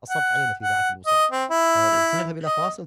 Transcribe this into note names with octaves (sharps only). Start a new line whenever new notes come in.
F#5
F#5
D#5
C4
E4
D#5